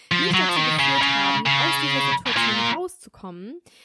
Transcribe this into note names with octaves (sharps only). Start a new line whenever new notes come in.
F3
F#3
F3
D#3
C#3
C#3
C#3
A#2